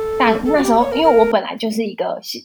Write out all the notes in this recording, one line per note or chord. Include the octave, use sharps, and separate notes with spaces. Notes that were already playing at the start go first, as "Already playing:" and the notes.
Already playing: A4
A4
F#4
G4
C#5
A#4
A#4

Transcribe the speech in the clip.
但那时候，因为我本来就是一个，